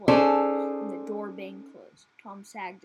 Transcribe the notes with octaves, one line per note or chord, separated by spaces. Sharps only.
C#4 D#4 G#4 A4 C5 D5